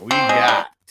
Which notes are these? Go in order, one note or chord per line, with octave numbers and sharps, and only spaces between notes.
C4
G#3
G3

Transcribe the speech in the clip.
We got